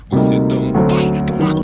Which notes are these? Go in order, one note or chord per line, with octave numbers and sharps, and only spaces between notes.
D2 C3 G3 A#3 D#4
D2 D3 F#3 C4
D#3 F#3